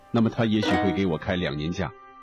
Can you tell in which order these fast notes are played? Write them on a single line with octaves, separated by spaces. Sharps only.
B4 D#4 F5 D#5 F#5